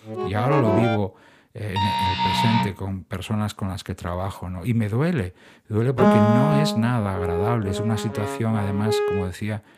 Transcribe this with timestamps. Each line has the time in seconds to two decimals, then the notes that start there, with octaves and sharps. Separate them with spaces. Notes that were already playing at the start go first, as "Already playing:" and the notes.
0.03 A2
0.15 G#3 F#4
0.32 B3
0.49 D4 D#4 G#4 C#5
0.61 G2 F#3 A3 E4
0.81 D5 F5 G5
1.76 B1 A#5
5.98 G#3
7.15 G#4
7.63 G#3
8.09 C#3
8.50 C#3
8.85 G#4